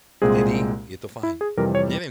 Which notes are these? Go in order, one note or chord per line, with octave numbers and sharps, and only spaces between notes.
C2 A#2 G#3 C4 G#4
E4
G#4
F2 C3 E3 G3 C4 A#4
C#5